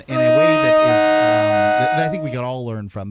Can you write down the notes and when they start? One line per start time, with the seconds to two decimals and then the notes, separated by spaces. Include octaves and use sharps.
0.15 D#4 D#5
0.89 F#5
1.50 F#5